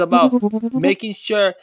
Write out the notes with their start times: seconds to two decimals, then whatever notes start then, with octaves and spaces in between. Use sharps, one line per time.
0.11 B3
0.21 C4
0.31 B3
0.41 G#3
0.52 A3
0.62 A#3
0.73 C4
0.83 C#4